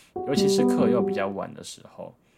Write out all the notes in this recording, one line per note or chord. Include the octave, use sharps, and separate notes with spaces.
F#4
G3
B3
G3
F#4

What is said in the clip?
尤其是课又比较晚的时候，